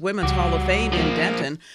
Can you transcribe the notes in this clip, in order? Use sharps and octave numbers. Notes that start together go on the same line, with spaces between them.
C#2 G3 F#4 D6
F3 A#3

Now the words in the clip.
Women's Hall of Fame in Denton.